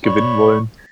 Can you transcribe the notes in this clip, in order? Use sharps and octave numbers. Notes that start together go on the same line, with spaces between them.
C#5 D5 B5 C#6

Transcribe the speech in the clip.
gewinnen wollen.